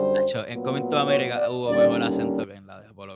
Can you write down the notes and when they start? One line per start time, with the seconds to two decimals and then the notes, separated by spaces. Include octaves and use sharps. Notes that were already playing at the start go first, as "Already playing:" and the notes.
Already playing: F#2 D3 G3 C5
0.51 A#2 F#3 B3
1.08 C#5
1.37 D5
1.66 D#2 D3 G3 A#3 C#4 D5